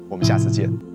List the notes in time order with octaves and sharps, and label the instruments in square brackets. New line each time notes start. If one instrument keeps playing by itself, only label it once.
[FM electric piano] A2 C3 F3 E4